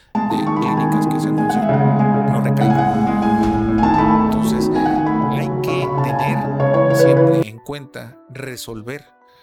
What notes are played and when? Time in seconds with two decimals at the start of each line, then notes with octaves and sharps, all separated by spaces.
0.15 G#3 A5
0.30 D#3 A5
0.46 G#3 C#6
0.56 B5
0.62 D#3 A5
0.77 D#3 G#5
0.92 G#3
1.07 D#3
1.23 G#3
1.38 G#3 G#5
1.49 G#3 F#5
1.62 E5
1.69 C#3 F#5
1.84 G#3
1.99 G#3 G#5
2.14 C#3
2.31 G#3
2.46 C#3
2.60 A2 F#5
2.70 G#5
2.75 G#3 F#5
2.91 A2
3.07 G#3
3.21 A2 G#5
3.38 A2
3.52 A2
3.68 A2
3.78 G#5
3.83 D#3 A5
3.94 A5
3.98 A3 B5
4.14 A3
4.29 A3
4.44 F#3
4.60 D#3
4.75 D#3 G#5
4.86 F#5
4.91 D#3 G#5
5.06 A3 B5
5.21 C#3
5.37 F#3
5.51 F#3
5.67 C#3 C#6
5.82 C#3 B5
5.97 C#3 A5
6.09 G#5
6.14 C#3
6.19 A5
6.28 G#3
6.44 C#3
6.60 C#3 C#5
6.74 E3 C#5
6.89 E3 C#5
6.99 B4
7.05 C#3
7.17 E3 B4